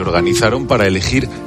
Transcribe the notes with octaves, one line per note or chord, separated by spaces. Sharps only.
F4